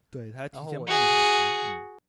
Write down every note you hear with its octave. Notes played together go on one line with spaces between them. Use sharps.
F#4 G#4